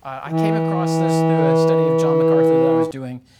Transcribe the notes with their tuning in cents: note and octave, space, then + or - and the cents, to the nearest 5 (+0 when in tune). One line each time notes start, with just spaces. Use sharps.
E3 -25